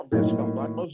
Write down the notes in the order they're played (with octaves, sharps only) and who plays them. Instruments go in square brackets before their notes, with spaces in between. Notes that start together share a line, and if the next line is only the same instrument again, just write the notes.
[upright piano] A2 F#3 A#3 D#4